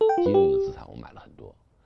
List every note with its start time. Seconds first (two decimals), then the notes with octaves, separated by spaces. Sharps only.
0.01 A4
0.09 G5
0.18 F4
0.26 B4
0.34 G4